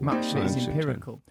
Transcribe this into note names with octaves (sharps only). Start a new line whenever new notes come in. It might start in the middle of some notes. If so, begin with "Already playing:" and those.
G3 A#3 C4 D#4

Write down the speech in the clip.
Much is empirical.